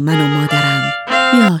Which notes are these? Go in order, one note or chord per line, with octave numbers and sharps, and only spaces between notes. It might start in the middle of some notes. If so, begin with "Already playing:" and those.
G#4 A#4
D5 F5
C4 F5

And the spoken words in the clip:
من و مادرم یا